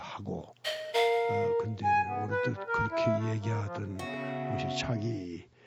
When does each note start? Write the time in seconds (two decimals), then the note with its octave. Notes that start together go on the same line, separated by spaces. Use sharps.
0.65 D#5
0.94 A#4 F5
1.84 G#5
2.07 B3
2.31 B4
2.54 G3
2.68 A#4
2.91 E4
3.17 A3
3.41 A#3
3.64 F3
3.99 C#3 B3 F#4 E5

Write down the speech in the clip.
하고. 어, 근데 오늘도 그렇게 얘기하던 것이 자기